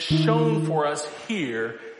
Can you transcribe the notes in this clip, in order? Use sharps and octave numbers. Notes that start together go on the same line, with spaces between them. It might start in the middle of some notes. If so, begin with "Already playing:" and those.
D#3 D#4 E4